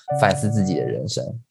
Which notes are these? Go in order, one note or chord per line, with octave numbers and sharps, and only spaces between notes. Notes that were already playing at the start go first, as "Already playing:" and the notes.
C#3 D5 F#5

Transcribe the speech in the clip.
反思自己的人生。